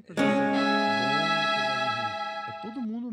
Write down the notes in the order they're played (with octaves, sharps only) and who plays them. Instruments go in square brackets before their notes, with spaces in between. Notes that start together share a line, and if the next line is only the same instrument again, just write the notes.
[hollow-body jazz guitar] G#3 C#4
[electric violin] E5 G#5